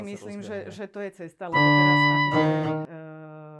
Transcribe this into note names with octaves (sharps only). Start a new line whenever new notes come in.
D3 B5
D#3